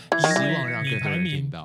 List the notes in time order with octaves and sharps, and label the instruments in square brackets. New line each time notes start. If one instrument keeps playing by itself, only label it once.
[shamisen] E3 [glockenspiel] G#6
[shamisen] D#3
[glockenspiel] A#6
[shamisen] E3
[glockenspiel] B6
C#7
D#7
C#7